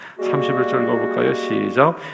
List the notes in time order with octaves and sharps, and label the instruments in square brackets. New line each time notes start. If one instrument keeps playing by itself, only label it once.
[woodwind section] G3 G#3 A#3 F#4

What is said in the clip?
31절 읽어볼까요? 시작.